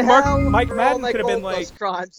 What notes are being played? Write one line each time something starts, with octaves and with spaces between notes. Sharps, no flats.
A1 E2 A#2 C#4 D#6 C7
C5